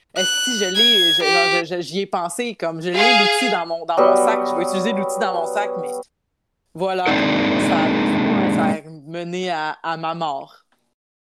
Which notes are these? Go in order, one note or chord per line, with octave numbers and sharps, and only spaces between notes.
F#6
G#6
G4
G#4 F5
F#3 G3 B3 B4
G#3 A#3 C4 D4 D#4 A#4